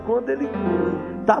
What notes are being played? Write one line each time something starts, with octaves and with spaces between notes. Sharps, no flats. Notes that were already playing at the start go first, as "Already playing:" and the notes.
Already playing: A3
A3
G3
F3
D#3
F3